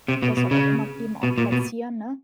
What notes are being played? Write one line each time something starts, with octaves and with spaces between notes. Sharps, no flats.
C3
B2
B2
C#3
B2
A#2
B2